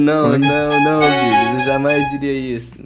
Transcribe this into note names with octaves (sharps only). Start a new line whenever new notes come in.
G#5
G#5
C#4 F#4 F#5
G#5
G#5
G#5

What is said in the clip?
Não, é que- não, não, Bigos, eu jamais diria isso.